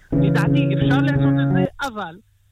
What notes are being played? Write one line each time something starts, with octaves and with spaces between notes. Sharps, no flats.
C#3 E3
C#3
C#3
C#3
F#3